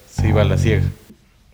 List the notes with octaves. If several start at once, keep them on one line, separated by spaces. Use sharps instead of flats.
F#1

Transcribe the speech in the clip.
Se iba a la ciega.